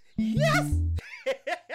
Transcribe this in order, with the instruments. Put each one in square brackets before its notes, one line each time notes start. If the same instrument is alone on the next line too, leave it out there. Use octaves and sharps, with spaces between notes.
[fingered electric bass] A3
D3
D4
E2